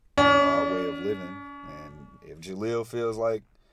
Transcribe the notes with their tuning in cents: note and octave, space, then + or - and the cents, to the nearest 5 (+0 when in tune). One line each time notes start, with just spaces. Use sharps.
C#4 +35 D5 +0